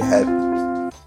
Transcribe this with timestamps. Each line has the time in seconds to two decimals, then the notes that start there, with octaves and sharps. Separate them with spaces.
0.01 C4
0.27 F4
0.52 F4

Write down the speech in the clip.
rap.